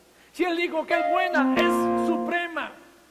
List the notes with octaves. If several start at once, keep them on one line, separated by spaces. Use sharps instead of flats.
D#5 F5
C4
A#3 F4 C5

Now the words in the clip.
Si Él dijo que es buena, es suprema.